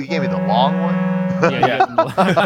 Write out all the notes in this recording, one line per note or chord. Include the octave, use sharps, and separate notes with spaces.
E3 F#3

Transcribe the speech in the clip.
You gave me the long one. Yeah, yeah.